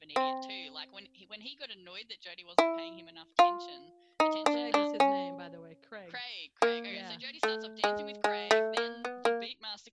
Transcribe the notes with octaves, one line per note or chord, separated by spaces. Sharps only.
C4
E4
F4
D#4
D4
D4
C#4
A#3
A3
G#3
G#3
A3
A#3
B3
A#3